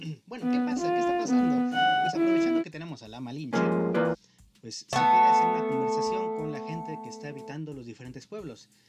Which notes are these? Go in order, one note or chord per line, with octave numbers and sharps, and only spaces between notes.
B3
F4
B3
F#5
E4
G2 F3 G#3 A#3 C#4
E3 A#3 F4 B4 D5
A3 B3